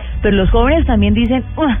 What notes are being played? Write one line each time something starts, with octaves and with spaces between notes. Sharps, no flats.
D1
C#2
E2
D1